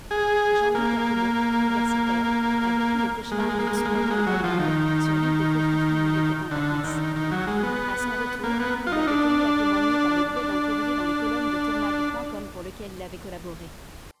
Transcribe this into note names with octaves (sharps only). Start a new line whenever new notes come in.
G#4
A#3
G#3
A#3
G#3
A#3
G#3
A#3
G#3
A#3
G#3
F#3
F3
D#3
D3
D#3
D#3
F#3
G#3
B3
A#3
B3
F4
D#4
D4
D4